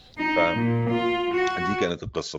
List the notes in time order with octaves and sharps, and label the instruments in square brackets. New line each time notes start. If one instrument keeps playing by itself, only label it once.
[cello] D#4
A#2
F4
F#4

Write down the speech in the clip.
ف دي كانت القصة.